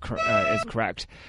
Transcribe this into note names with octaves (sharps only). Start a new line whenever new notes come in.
E5